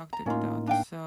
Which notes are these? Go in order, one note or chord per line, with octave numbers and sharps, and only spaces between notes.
A#5
A2 A#3 C#4 D#4 F4
D4 F5 G5